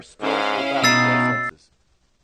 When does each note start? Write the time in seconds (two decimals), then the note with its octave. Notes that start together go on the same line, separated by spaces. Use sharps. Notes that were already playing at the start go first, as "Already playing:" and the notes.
0.22 G#2 C#4 E4 F5
0.84 B2 D#4 E6 A6 C7